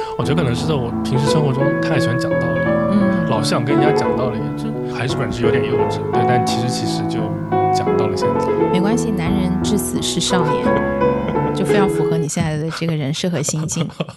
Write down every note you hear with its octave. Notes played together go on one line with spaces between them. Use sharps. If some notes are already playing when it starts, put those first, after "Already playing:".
Already playing: A4
E2
A1
A2
A4
B1 B4
E3 C#5
E3 C#5
E1 C#5
C#5
A2 D5
A2 C#5
D3
F#1 E4
F#4
G#4
A4
D2 B4
D3
B2
B1
G#1 G#4
G#4
G#1 A4
A1 F#4
A1
E3
G#1
G#1 F#4
F#2 G#4
F#1 B4
A4
G#4
E3 A4
E2
E2
B1
B1
B2 B4
A4
B4
C#2 C#5
F#1 B4
D3 A4
E3 G#4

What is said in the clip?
我觉得可能是在我平时生活中太喜欢讲道理，嗯，老是想跟人家讲道理，这还是本质有点幼稚。对，但其实其实就讲到了现在。没关系，男人至死是少年。就非常符合你现在的这个人设和心境。